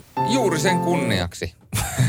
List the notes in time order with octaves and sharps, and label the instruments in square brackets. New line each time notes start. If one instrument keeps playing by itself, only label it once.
[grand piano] C3 A5
A3
F3 A5
C#4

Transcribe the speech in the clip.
juuri sen kunniaksi